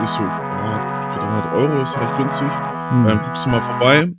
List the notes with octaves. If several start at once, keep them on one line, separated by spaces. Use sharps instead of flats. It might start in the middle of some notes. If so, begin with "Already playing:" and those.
Already playing: E3 G#3 B3
C#3 F#3 B3
F#4
E3 B3 G#4
B4
C#3 E3 G#3 B3 C#5
E5
E3 B3
F#5
B2 G#3 B3 F#5